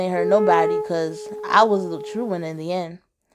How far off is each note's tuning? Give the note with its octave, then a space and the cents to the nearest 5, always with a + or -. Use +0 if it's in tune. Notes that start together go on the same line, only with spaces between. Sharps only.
G#4 +45
G#4 +35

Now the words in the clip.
ain't hurt nobody because I was the true winner in the end.